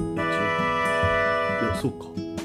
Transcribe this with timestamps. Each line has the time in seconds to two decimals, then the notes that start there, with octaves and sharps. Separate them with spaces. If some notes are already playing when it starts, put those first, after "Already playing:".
0.17 B4 D5 E5